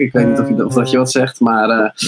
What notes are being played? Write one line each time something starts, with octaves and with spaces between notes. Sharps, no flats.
C#3
C3